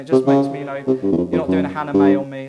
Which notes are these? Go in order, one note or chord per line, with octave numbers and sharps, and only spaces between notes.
C3
C#3
C3
G2
E2
F2
F2
F#2
G2